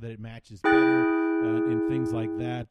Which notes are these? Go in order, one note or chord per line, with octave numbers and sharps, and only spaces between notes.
E4 G#4 G5 F#6 A6